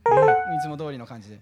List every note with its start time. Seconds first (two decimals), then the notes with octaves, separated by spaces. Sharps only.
0.06 A#4
0.11 G#4
0.17 C5
0.22 A4
0.28 F#5